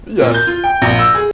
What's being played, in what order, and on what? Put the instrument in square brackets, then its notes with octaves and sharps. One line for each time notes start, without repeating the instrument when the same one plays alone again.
[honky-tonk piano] A#2
G6
F4
G5
A#1
E6
G#4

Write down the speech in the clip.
yes.